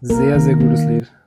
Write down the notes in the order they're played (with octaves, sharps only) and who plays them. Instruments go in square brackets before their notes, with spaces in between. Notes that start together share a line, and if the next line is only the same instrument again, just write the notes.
[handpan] A#3 A#4
D#3
A#3